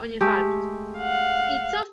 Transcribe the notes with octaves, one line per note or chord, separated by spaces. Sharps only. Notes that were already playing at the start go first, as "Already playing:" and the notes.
G#3 A3 G4
F5 F#5